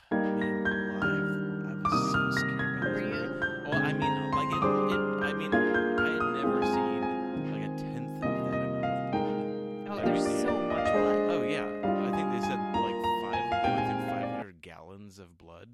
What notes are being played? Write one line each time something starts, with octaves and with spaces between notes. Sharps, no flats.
G3 A#3 D#4 G4 G#6
A#6
G6
G#6
D#3 G3 D4 G4 F6
D6
C3 D#3 G3 A#3 D#4 D#6
F6
A#6
G#6
F3 G#3 D4 G4 C5 G6
F6
G6
D3 G#3 C4 G#6
A#5
C6
D#6
G3 D4 G#4 C5 D6
F6
G6
A#3 D4 F4 G#4 G#6
G6
F6
D#6
G#3 C4 F4 G#4
G#5
A#5
G#5
D#3 G#3 C4
C3 G3 A#3 F4 D#5
D#5
F5
G#3 D#4 A#4 G5
D#5
F3 A#3 D4 G4 F5
D5
D5
D#5
F5
D#5
G#3 D4 G#4 C5
G3 D4 F4 F5
G#5
G#5
A#3 F4 A#4 A#5
A#5
G#5
F5
A#2 G#3 C4 D#4 G4 G5
G#5
G5
F5
D5